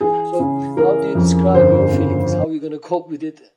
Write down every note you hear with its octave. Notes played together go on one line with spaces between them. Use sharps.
E3 G#4
C#3
E3 A#4
F2
G1 C5
C#3